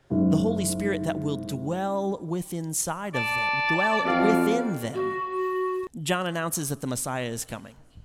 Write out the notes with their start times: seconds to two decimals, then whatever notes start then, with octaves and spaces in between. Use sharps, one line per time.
0.10 F#1 G#2
3.14 D5 A5
4.03 F2 F#4 F5
4.94 F#4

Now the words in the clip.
The Holy Spirit that will dwell within inside of them, dwell within them. John announces that the Messiah is coming